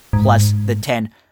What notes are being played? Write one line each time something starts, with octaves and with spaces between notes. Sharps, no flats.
G#2